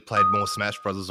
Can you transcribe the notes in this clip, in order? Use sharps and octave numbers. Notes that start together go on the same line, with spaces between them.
D#6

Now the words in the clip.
played more Smash Brothers